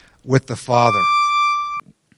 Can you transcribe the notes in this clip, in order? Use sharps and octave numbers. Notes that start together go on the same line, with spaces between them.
D6